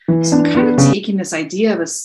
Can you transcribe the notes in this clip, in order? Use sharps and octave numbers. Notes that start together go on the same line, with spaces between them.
E3
D4
B3
C#3